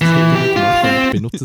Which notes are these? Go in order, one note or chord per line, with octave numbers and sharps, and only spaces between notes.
E3
G4
F4
C4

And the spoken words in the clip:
Zeugs viel. damit machen und ich benutze